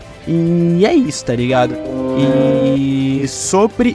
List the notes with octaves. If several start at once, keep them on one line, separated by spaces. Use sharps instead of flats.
D#4
C3
F3 A#3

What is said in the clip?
E é isso, tá ligado? E sobre.